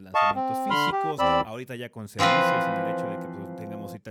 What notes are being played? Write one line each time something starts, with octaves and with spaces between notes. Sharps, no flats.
D#5 F5 A5 C#6
C4
D3 B5 C6 F6
G4
E2 C4 D5 B5 E6
E3 F3 C4 F4 B4